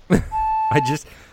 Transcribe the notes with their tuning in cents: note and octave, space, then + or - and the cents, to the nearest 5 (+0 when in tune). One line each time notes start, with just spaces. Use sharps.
A5 -10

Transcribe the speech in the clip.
I just